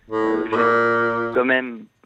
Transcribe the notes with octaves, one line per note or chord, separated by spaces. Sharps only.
A2
A2
A#2